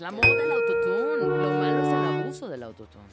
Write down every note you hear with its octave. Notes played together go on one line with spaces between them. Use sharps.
A#4 D#7
D3 F#4